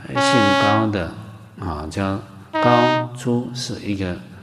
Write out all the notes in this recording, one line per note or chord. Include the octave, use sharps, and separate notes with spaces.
C#4
D#4